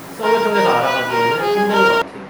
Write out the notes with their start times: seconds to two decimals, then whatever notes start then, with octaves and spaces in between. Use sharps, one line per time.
0.23 A#4
0.53 A#4
0.82 B4
1.11 A#4
1.41 G#4
1.71 A#4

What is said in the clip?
썸을 통해서 알아가기에는 힘든 것 같아요.